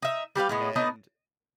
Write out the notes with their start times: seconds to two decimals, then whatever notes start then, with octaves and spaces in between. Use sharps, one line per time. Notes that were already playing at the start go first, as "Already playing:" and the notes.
0.02 D#4 E5
0.36 G3 G4 B4 F5
0.49 A2 G#3 B3
0.76 B3 D4 D#4 D#5